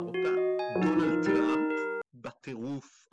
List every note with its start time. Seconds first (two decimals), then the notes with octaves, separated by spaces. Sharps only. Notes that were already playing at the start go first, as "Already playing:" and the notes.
Already playing: F3
0.14 F#4
0.37 D#5
0.59 G#5
0.76 F#3
0.82 F3 D#4
0.96 E3
1.04 A#4
1.11 F3
1.26 G3 D#4
1.48 A#4
1.70 A#4